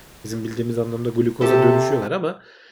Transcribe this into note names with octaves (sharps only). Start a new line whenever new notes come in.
C3 G4 A4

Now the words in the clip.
Bizim bildiğimiz anlamda glukoza dönüşüyorlar ama